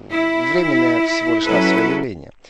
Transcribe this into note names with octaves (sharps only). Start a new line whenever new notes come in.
E4
F#3 C#4 E4 A4 B4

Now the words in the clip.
временное всего лишь навсего явление.